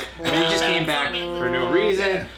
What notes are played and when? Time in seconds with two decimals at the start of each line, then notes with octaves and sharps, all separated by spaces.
0.20 E3
1.10 F3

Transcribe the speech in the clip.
guys, and then he just came back for no reason.